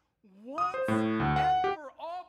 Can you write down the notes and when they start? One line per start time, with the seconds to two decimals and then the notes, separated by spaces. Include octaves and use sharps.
0.58 D#6
0.74 C5
0.88 A2
1.20 D2
1.36 F#5
1.64 G4